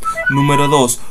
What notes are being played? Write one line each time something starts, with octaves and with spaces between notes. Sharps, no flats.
E6
E5
F#6
B5